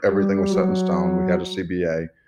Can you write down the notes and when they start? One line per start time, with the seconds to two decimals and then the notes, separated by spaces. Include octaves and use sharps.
0.10 G3
0.51 F#3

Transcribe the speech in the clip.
Everything was set in stone. We had a CBA.